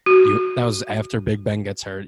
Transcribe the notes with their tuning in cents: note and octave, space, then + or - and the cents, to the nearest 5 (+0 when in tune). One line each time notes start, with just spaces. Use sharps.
F#4 +10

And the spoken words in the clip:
you that was after Big Ben gets hurt.